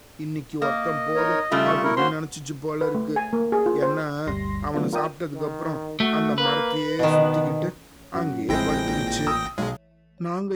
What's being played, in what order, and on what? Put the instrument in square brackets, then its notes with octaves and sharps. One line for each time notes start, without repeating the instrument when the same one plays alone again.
[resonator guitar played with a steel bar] A#3 [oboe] D#5
[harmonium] D#4 A#4 C#5
[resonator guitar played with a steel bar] C#3 G3 A3 [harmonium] F4 E5
[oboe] C#6
[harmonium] E4 A#4
[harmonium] A#3 F#4 C5 [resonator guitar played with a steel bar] C#4 [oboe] C6
[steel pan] B4
A3
G#5
A#3
G#4
F4
C5
[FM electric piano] G1 D2 G3 C6 A#6
D#3 F#3 A3 B3 D4 F4
F4 A#4 D5 G5 D#6
[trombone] D#3
[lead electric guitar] A3 [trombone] F#4
[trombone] A#3 [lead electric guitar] B4
[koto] B2 D#3 [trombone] B3
[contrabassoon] F#2 [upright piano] F#4
[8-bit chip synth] A1 G5 A#6 [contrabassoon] F2 [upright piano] G#3 C4 E4
[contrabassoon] A#2
[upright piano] D#6 E6
[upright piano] B1 [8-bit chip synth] G#3